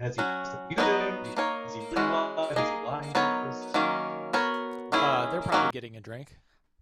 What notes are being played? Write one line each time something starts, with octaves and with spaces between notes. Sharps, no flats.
F#3 C#4 F#4
F#3 B3 D#4 A#4 D#5
A#3 D#4 A#4 C#5
E3 G#3 C#4 F#4
A#3 D#4 G#4 D#5
F#3 B3 D#4 A#4 C#5
D#3 F#3 A#3 C#4
B3 F#4 A#4 C#5
D#3 A#3 C#4 E4 G#4
D#3 F#3 A#3 C#4